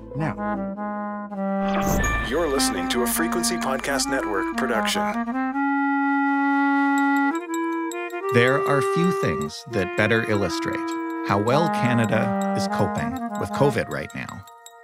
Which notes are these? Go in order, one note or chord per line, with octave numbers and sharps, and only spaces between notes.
G#3
G#3
G3
G#3
G#3
G3
C4
C4
A#3
A#3
C4
C#4
E4
E4
A#3
G#3
G#3
A#3
A#3
C4
C#4
E4
F4
E4
F4
F4
G4
F4
E4
F4
E4
G#3
G3
G#3
A#3
C4
A#3
G#3
G#3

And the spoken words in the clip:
now. You're listening to a Frequency Podcast Network production. There are few things that better illustrate how well Canada is coping with COVID right now